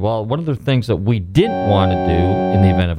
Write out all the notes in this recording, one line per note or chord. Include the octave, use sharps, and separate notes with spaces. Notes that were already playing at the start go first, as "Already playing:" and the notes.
F#2 F#3 G5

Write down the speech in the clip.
well, one of the things that we didn't want to do in the event of